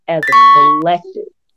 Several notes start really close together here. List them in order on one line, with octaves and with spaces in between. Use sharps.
A6 B6 C#6